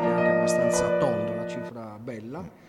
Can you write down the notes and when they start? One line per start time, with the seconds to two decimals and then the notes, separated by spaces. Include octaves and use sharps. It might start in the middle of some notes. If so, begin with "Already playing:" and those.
Already playing: F3 A#3 D4 A#5
0.18 D#5
0.46 D#5
0.61 D5
0.73 B4
0.88 D5